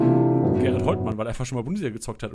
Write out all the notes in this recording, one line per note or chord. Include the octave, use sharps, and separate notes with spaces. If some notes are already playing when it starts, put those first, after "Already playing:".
Already playing: C3 E3 A3 D4 F4
G#1 F#2 D#3 F#3 B3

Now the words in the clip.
ein, ein Gerrit Holtmann, weil er einfach schon mal Bundesliga gezockt hat.